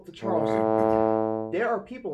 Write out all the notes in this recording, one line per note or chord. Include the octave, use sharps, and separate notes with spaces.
A2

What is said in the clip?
to Charleston. There are people